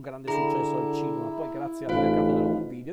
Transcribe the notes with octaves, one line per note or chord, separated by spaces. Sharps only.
D3 E4 G#4 A#5
A1 D#4 F4 C5 F5